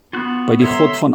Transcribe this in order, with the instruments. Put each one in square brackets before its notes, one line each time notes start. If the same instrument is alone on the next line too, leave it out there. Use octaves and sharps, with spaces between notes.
[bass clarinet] B3 [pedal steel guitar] F4 F#4 F#6
[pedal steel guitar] A4 C#5 A#5 [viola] E5 C6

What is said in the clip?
by die God van